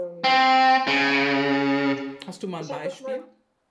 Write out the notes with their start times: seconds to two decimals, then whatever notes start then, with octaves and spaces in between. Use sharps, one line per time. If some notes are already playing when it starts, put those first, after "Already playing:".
0.24 C4
0.87 C#3